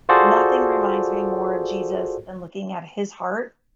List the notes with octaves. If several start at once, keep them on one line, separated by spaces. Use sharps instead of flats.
F4 F#4 G#4 A4 C5 D5